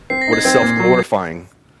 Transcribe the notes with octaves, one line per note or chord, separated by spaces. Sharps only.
C4 C7
A#6
D#4
G#6
C4 G#6
A#2
F#3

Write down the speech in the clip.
what is self glorifying,